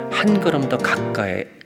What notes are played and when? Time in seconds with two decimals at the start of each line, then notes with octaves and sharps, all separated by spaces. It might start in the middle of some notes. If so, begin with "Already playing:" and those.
Already playing: C3 A#3
0.11 G3
0.27 E3 A#3
0.45 G3
0.62 C#3 E3
0.79 G2 A#3
0.96 A#2 G3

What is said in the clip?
한 걸음 더 가까이